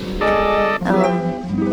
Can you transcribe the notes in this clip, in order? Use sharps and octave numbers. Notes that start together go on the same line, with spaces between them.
G#3 A4 D5 D#5